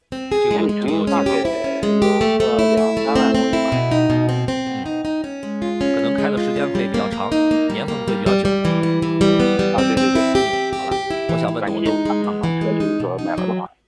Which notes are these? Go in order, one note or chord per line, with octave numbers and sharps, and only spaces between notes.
C4
G#4
G#3
G#3
G#3
C#4
G4
E4
C#4
G#3
G4
A3
A3
E4
E4
A3
C4
C4
E4
B2
D#4
B2
C4
C4
B2
D#4
D#4
C#4
G#3
F4
C#4
G#3
G#3
F4
C#4
G3
A#3
A#3
D#4
A#3
G3
A#3
G3
G3
G3
E3
G3
E3
G3
B3
G3
C4
C4
E4
G4
C4
G4
G4
E4
E3
E3
G#3
D#4
G#3
B3
E3
G#3
D#4
B2
D#4
F#3